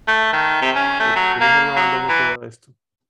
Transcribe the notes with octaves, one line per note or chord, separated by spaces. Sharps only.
A3
D#3
C3
C#4
A3
F#3
A#3
F#3
E3